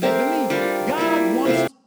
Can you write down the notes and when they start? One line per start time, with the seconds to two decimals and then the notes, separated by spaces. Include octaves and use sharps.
0.02 A3 C4 G4 A#4
0.50 G3 D4 F4 A#4
0.98 G3 A#3 E4
1.45 C3 F3 A3 C4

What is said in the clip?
that believe. God wants